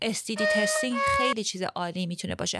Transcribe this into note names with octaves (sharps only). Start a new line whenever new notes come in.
D#5
C#5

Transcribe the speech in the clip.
STD testing خیلی چیز عالی می‌تونه باشه.